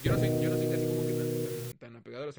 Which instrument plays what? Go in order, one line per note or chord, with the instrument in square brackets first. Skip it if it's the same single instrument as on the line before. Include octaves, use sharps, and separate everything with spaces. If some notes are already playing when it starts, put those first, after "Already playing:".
[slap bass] B2 D#3